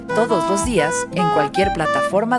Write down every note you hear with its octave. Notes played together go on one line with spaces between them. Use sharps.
B4
E4
B4
G#4
G5
D5